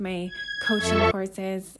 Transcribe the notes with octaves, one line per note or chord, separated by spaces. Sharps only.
G#6
F2 A4 E5 C#6